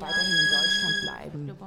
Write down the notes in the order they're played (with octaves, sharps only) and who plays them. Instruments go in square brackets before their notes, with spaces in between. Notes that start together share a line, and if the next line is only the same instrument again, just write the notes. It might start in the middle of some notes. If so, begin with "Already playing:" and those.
[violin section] G#6